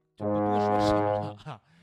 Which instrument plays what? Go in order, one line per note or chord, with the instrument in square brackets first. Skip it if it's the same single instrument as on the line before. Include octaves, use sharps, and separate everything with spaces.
[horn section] G#2